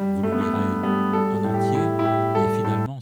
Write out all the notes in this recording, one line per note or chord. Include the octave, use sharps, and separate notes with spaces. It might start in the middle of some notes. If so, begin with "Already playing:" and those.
Already playing: G3
G3 A3
B3
A3
G2 B3
G3 B3
G3 A4
A4
A2
G4
G3 E4
E4
A2 G4
G3 A4
A2 A4